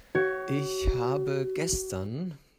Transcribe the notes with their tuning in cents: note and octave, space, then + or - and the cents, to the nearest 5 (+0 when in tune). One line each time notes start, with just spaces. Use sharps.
F#4 +35 C#5 +0